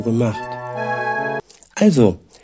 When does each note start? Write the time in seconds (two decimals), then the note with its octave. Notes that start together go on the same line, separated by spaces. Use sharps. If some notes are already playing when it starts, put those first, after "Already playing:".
Already playing: B2
0.34 B2 A5
0.75 A3 G#5
1.16 C#3